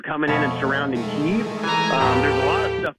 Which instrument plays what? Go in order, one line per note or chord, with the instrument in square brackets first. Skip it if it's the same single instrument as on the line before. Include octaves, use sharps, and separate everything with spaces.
[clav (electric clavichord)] F2 B2 C#4 [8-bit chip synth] A3
[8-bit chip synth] D#3 G#3 A3
[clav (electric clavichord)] E3 [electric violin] G#5 A#5
[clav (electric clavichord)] D#2 A2 F3 [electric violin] G4 [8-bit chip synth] A4 B4 G5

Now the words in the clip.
coming in and surrounding Kiev. Um, there's a lot of stuff